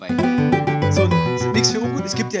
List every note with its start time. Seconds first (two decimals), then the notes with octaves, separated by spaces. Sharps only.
0.09 B3
0.18 E4
0.23 B3 G4
0.38 D3
0.52 D3 G4
0.67 D3 G4
0.81 G2 B4
0.96 G2 D5
1.11 E2 B4
1.25 B2
1.40 B2
1.54 B2
1.69 B3
1.84 B2
1.98 G3
2.13 B2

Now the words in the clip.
weiter. So ein, nichts für ungut, es gibt ja